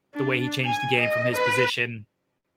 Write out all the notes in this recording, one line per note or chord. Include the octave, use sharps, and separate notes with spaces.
D4
G#5
D#5
B4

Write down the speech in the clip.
the way he changed the game from his position